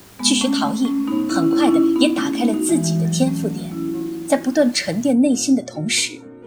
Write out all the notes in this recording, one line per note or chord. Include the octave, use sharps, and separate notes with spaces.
G#3 B3
A3 C#4
A3 C#4
B3 D#4
C#4 E4
E4
D#4
C#4 E4
B3 D#4
A3 C#4
B3 D#4
D#4 F#4
E3 G#3
E3 G#3
F#3
A3 C#4
C#4 E4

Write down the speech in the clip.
去学陶艺，很快的也打开了自己的天赋点，在不断沉淀内心的同时。